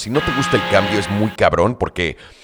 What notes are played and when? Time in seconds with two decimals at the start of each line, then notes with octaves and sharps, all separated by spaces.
0.15 F3 G#4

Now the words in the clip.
Si no te gusta el cambio es muy cabrón, porque